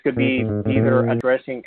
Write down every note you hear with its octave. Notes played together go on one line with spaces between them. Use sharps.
A#2
A2
G#2
A2
A2
A#2